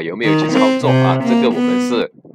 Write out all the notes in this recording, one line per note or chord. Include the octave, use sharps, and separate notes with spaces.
D#3
C4
C3
A#3
B3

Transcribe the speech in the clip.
有没有去操作啊？这个我们是